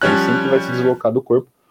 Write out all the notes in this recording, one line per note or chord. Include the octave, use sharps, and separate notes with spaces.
F3 G3 C#4 C#5 F#6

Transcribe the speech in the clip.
Ele sempre vai se deslocar do corpo,